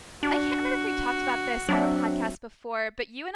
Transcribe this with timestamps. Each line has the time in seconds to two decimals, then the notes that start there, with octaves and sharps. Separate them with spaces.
0.23 D4 F#4
1.69 F#3 C4 D4 E5